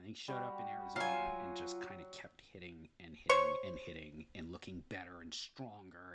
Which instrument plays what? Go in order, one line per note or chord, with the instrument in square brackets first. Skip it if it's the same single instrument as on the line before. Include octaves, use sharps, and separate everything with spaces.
[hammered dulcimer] G3 F#4 G4
[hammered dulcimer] F#3 F#5 A#5 [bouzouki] F4 G#5
[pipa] C5 C#5 C#6